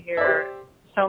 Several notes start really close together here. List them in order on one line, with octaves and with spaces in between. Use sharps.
E5 D5 C5 G4